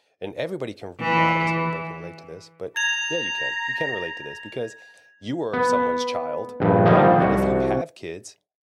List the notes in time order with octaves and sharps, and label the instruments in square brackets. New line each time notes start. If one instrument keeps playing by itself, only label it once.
[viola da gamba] E3
[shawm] A#5 [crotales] G#6 F7
[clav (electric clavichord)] B3
A#1 G2
D3 D#3 F3 G3 A#3 D#4
C2 F#4